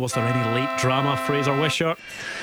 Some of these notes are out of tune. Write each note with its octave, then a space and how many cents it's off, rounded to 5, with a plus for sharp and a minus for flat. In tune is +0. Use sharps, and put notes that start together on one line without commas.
C4 -5 E5 +10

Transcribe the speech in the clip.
Was there any late drama, Fraser Wishart?